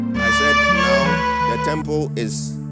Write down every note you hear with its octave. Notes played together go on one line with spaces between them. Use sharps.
D5
C#5
B4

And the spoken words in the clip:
I said now the temple is